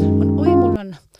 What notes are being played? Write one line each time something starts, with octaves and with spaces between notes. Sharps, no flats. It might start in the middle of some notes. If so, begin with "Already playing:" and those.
Already playing: F#2 D#3 G#3
F4